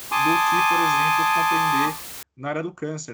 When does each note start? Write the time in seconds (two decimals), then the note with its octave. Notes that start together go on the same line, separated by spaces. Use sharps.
0.12 G#5 A5 C6 D6 D#6